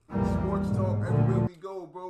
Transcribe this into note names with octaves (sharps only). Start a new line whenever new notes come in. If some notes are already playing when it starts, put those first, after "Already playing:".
B1 F2 A2 E3 G3 A#3
G#2 B2
D2 A#2 D3 F3